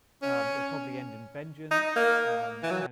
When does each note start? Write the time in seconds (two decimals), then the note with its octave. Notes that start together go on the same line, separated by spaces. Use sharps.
0.22 C#4
1.71 D#4
1.96 A#3
2.63 E3
2.71 F#3